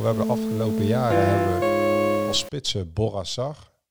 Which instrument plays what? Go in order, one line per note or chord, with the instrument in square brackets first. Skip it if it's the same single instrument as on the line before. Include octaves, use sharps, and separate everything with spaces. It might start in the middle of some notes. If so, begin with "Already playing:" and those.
[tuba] A3
[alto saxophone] E3 [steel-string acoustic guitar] F4
[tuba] G#2 [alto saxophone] C#5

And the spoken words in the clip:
We hebben de afgelopen jaren hebben we als spitsen Borassar,